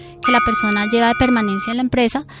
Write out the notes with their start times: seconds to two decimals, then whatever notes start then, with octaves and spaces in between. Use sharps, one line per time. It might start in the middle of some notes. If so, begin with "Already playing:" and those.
0.24 D#6 F#6 C#7 D7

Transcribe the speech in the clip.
que la persona lleva de permanencia en la empresa.